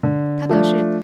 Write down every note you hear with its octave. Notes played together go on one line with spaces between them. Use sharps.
D3
F3 A3 D4